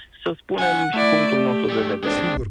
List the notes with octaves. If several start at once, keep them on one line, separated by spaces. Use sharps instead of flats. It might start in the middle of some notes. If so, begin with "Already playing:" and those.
D4 F#5 G#5
A3 E4 D5
G4
G3 A3
G#3 C4 D4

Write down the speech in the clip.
să spunem și punctul nostru de vedere. Sigur,